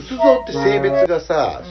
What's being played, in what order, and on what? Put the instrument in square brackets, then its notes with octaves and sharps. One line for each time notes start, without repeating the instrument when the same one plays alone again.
[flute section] E5 A#5
[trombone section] C#3 [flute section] A#4
[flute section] C#5 E5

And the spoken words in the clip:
仏像って性別がさ、うん。